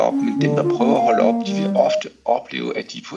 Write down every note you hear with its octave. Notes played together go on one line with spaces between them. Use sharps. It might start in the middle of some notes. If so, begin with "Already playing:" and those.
C#4
D3
F4
A#3
F5
A#3
G3
D#5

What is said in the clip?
op, men dem, der prøver at holde op, de vil ofte opleve, at de på